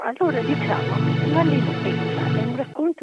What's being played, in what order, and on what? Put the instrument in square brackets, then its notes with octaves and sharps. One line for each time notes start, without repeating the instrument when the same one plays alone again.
[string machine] A#2 C#3 E3 A4 F#5